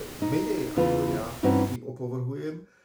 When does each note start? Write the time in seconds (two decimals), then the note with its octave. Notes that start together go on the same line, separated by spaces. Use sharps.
0.22 D#4
0.76 E2 C#3 E3 F4
1.43 G2 E3 C4 C#4 D#4 F#4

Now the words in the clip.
menej ako ja, tým opovrhujem,